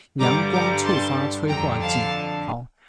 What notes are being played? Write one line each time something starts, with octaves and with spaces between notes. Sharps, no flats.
G2 D3 G3 A#5 D6
A#5 D6
A5 C6
F2 D3 F3 G5 A#5
F5 A5